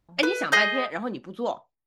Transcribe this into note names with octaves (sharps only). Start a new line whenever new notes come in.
B4
G#4 D#5 G6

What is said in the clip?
哎，你想半天，然后你不做，